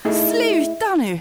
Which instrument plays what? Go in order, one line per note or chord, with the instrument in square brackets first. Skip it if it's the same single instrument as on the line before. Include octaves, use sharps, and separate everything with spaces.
[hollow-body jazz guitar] A3 D#4 E4 G#4 A4 E5